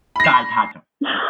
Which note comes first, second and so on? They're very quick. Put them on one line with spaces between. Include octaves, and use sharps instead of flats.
B5 A#6 C7